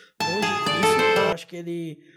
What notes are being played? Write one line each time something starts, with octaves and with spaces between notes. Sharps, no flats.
A5
G#4
D5
A4
C5
G3